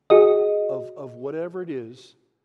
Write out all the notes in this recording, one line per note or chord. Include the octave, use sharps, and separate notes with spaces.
F#4 G#4 D#5